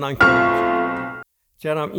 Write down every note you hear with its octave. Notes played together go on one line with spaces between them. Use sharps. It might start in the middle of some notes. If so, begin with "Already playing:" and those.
B1 A3 C4 F4 C#6 F6